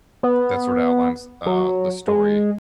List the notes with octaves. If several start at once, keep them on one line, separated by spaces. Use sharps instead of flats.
B3
F#3
G#3